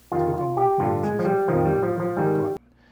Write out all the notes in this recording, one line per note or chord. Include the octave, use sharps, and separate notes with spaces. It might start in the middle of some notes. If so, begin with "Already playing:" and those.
F2 C3 D#3 F4
F4
G4
G2 D3 F4
G#3
F3
G3
F2 D#3 F3
G3
F3
F3
G#2 D#3 G3